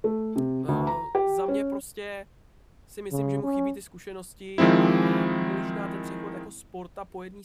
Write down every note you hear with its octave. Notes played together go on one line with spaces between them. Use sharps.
A3
C3
D2
A#5
G4
C#4
C#3
C#4
D#3 F3 G#3 C4 E4